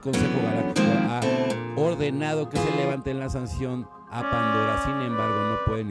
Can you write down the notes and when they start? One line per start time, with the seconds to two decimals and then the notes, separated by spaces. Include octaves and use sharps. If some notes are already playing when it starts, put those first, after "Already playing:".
0.13 D3 E3 F#3 B3 C#4
0.76 D#3 F3 G#3 A#3 C4 E4
1.22 D2 B2 A3 C4 E4
1.50 A#2
2.55 E3 F4 G#4
4.19 C#4 D5
5.11 B4 D5